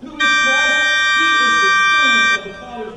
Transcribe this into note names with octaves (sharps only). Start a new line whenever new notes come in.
D6 G6 A#6